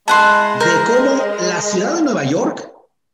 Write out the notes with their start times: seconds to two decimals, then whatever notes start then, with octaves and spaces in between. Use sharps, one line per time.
0.08 G#3 E4 F#5 A5 C6
0.60 A#4 G6 A#6